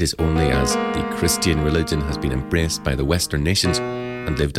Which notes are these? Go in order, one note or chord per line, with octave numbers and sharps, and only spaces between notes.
A#3
B3
G#3
A#3
A#3
A#3
A#3
G#3
D#3
B2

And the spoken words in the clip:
is only as the Christian religion has been embraced by the Western nations and lived